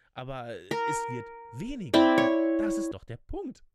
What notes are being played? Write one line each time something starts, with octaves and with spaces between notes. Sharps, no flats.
A#4
C4 E4 D5
C#5